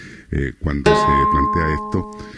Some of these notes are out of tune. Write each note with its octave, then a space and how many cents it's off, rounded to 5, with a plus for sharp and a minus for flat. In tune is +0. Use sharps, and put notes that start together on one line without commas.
G#3 +30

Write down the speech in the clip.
eh, cuando se plantea esto.